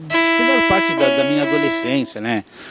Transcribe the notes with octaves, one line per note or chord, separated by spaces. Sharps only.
E4
C#4
E4